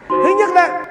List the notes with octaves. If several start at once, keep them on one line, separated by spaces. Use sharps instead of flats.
D#4 F#4 C5 C6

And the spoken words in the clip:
Thứ nhất đó,